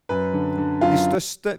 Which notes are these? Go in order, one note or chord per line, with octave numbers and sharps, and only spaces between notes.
F#2 B4
D3
D3
F#2 F4